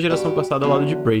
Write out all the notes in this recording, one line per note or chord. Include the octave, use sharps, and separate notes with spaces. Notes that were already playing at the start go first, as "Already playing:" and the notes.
G2 F#4 G4
E2 D3 F#3